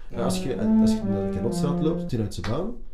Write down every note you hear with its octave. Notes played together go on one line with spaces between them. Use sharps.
G#2 F#3
A3
G3
F3